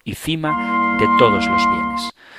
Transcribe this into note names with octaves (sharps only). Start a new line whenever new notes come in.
C2 A#3 F5 C6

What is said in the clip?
y cima de todos los bienes.